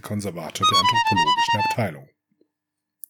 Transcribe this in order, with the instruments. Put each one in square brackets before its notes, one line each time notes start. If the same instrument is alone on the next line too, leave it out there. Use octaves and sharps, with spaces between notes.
[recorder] D#6
C#6
B5
A#5
A5
A#5
B5
A#5
A#5
A5